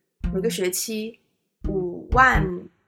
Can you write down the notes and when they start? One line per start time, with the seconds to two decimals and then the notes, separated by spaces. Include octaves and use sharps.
0.24 F3
1.64 D#3
2.12 C#3
2.35 D#3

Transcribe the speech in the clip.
每个学期五万